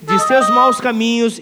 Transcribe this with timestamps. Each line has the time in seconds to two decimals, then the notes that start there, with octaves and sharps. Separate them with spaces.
0.09 A4
0.20 D#5
0.30 G5
0.41 D#5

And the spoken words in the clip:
de seus maus caminhos